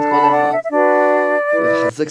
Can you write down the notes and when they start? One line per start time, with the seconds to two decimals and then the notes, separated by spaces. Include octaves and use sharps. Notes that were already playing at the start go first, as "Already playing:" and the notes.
Already playing: D4 A4
0.10 F#5 B5
0.20 A5
0.30 D5 F#5
0.51 E5
0.63 E5
0.71 D4 F#4 B4 D5
1.52 E4 B4